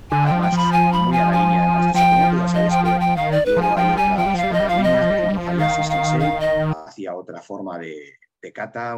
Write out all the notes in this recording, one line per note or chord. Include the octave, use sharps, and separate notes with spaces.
D3 G#5
F3 G5
G5
F3 B5
G#5
B5
G#5
G#5
F3 G5
D#5
G5
G5
G5
D#3 F5
D5
B4
F3
G#5
F3 G5
G3 G#5
F3 G5
G3
F3 F5
G3
F3 D#5
G3
F3 F5
G3
F3 D#5
G3
F3
G3
F3
G3
F3
D#3 F5
F5
F5
D#5